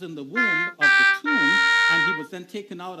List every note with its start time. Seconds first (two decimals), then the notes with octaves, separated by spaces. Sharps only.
0.36 F4
0.82 G4
1.27 A#4